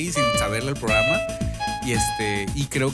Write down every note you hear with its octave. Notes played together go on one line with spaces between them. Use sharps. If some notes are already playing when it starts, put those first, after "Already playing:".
D5
E5
G#5
G#5